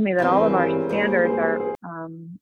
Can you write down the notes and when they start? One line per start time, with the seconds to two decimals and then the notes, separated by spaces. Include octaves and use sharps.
0.19 G2 E3 G3 C4
0.30 A#4 C#5
0.43 G#4 C5
0.54 A#4 C#5
0.89 G#2 G3 A#3 G#4 C5
1.25 G#4 C5
1.60 G#4